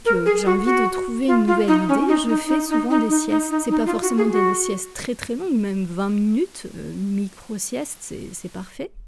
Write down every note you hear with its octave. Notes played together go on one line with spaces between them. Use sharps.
A#4
G#4
F#4
F#4
F4
F4
D#4
C#4
D#4
D#4
D#4
D#4
D#4
D#4
D#4
D#4
D#4
F4
F#4
G#4
F#4